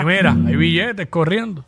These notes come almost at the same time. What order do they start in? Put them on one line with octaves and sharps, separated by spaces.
G3 F3 A#3 F#2 E3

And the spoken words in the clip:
Y mira, hay billetes corriendo.